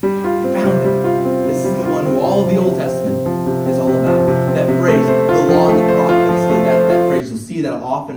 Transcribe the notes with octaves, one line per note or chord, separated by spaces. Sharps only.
G3
F4
C4
C3
G3
F4
C4
C3
G3
F4
C4
C3
F3
C3
C4
C3
F3
C3
C4
C3
F3
C3
C4
C3
A3
C5
F4
F3
A3
C5
F4
F3
A3
C5
F4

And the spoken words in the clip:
We found him. This is the one who all of the Old Testament is all about. That phrase, the law and the prophets, the, that, that phrase, you'll see that often